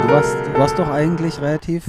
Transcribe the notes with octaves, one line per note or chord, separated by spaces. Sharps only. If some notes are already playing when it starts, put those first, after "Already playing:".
Already playing: C#2 B2 F#3 G#4 A4
A#4
A4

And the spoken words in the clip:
Du warst, du warst doch eigentlich relativ.